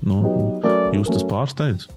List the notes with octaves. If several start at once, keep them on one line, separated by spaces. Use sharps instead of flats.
F#3 B3 D#4 G4 B4
F#3 A3 C#4 F#4 A#4 D5
F#3 A3 C#4 F#4 A#4